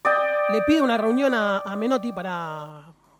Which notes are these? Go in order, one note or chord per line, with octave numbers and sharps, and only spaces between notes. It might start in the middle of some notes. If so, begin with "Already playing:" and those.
D5 D#5 G5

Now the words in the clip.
le pide una reunión a, a Menotti para,